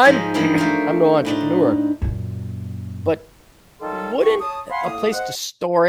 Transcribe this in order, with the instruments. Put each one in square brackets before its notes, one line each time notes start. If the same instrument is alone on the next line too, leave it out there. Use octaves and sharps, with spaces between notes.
[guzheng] G#2 F3 G#3 C5 D#5 A#5
G2 E3 F3 A#3 D#5
A3 A#3 A#4 C5
A2 D4 D#4
[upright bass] F#2 A#2
[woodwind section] D#3 F#3 G3 F4 A4
C2 G5 C#6
C#5 A5 D#6
F5 F#5 G#5 B5 C6
A2 A#3 D#6
C5 D#5 F#5